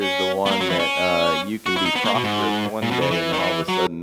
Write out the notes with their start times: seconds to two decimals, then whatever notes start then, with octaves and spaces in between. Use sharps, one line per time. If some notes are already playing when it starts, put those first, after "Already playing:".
Already playing: C#4
0.46 B3
0.51 A#3
0.61 F#3
0.70 E3
0.79 C#4
1.66 F#4
1.76 E4
1.85 D#4
1.95 B3
2.05 A#3
2.15 B2
2.24 G#2
2.82 A#2
2.91 B2
3.01 C#3
3.11 E3
3.33 D#3
3.39 E3
3.68 F#3